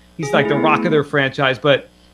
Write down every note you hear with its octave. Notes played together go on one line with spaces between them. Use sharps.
G#4
A3
E4
B3